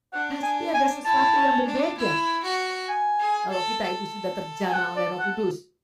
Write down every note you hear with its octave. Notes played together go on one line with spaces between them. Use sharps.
D4 F#5
G#5
G#5
E4 A5
C#4
D4
E4
F#4
G#5
G#4
A4
A4
G#5
F#5
D5
F#5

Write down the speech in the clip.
pasti ada sesuatu yang berbeda. Kalau kita itu sudah terjamah oleh Roh Kudus,